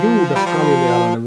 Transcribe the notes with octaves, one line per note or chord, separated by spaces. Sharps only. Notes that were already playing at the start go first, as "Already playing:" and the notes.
Already playing: F3
G3
F3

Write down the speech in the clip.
Juudas galilealainen